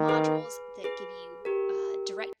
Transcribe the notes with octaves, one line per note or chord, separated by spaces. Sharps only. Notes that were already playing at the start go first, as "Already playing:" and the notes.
Already playing: D#3
G#4 B4
G#4 B4
G4 A#4